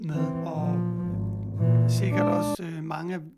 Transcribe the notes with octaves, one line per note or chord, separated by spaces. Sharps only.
E3 C4
A#2 F3
G#1
A#2 E3
G#3 D4